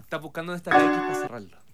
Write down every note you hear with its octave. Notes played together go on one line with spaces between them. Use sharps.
D4 F#4 F#5 C6 D6 G#6